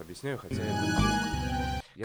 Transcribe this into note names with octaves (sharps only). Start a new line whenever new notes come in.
F#2 A2 C3 E3 G3 D#4 G#5 F#6
G#1 G#3 A#3 A#5 D6
C#2 F#2 B2 B3 C4 G5